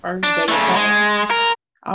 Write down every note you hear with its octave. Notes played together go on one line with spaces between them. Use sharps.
D4
C#3 A3
G#3
A#4